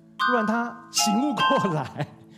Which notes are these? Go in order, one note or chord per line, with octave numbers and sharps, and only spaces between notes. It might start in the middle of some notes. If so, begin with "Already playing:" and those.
C6 D6 D#6 F#6 G6
F5 G#5 E6 F7
A5 C6 G6 E7 F7